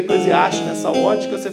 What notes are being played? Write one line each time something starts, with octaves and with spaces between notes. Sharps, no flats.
D3 F3
E3 G#3
A2
G#2
G#2
F2 C4
F2
A2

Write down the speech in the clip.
Eclesiastes nessa ótica, você